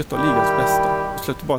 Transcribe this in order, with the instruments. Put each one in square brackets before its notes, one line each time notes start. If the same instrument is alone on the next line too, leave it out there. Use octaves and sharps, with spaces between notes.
[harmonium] D#3 G3 E4 G4 G5